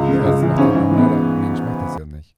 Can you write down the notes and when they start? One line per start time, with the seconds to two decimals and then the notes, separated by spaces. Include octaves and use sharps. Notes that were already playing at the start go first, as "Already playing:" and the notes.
Already playing: C#2
0.08 C#3
0.25 C#2
0.42 E3
0.58 G#2 C#4
0.75 E3
0.91 E3
0.98 B3